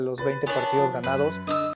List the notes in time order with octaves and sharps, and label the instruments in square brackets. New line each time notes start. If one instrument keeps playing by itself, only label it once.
[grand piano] B4 B5 A6
[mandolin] B3 D4 [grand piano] A#4 C#5 G#5
[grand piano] F3
[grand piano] F#2 [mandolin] B4
[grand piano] D3 [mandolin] D#5 D#6 E6